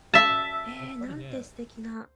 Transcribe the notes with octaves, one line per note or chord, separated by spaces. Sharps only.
E5 A5